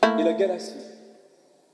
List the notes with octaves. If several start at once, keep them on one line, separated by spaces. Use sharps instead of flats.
A3 A#3 E4